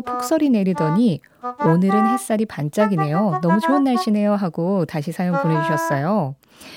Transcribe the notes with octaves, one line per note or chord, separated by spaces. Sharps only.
B3
D4
B3
D4
E4
G4
A4
G4
G4
F#4
E4
E4
F#4
F#4
C#4
D4
E4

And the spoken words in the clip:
폭설이 내리더니 오늘은 햇살이 반짝이네요. 너무 좋은 날씨네요. 하고 다시 사연 보내주셨어요.